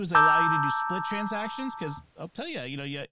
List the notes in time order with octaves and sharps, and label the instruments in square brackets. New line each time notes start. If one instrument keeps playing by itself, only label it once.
[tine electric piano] A5 A#5 D6 E6 G6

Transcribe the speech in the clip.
is they allow you to do split transactions because I'll tell you, you know, you,